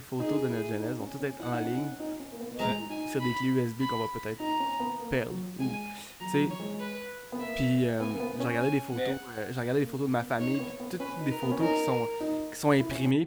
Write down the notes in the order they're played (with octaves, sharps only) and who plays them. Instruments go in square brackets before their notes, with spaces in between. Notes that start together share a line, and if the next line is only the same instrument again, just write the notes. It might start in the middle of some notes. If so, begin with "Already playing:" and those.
[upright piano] D#4 [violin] G#4
[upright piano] E4
D#4
C#4
C#4
[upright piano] E4 [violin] F#5
[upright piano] D#4
C#4
D#4
C#4
D#4
C#4
A#3
B3
[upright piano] G#3 [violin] A#5
[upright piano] D#4 [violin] G#5
[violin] B5
B5
[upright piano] D#4 [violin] A#5
[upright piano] C#4
B3
A#3
F#3
[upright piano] G#3 [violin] G#5
[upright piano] F#3 [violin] A#5
[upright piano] F#3
E3
[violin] C#5
[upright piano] G#3
[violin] B4
[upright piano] B3
[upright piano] A#3 [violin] E5
[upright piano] B3 [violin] G#5
[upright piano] A#3
B3
C#4
[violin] G#5
F#5
[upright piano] A#3
B3
[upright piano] D#4 [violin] C#5
[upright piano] B3
B3
[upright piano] C#4 [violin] B4
[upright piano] D#4
[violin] A#4
[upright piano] B3
C#4
[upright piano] D#4 [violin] A#4
[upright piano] D#4
E4
C#4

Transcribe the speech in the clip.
photos de notre jeunesse vont toutes être en ligne sur des clés USB qu'on va peut-être perdre. Ou, tu sais, puis euh, j'ai regardé des photos, euh, j'ai regardé des photos de ma famille, puis toutes des photos qui sont, qui sont imprimées,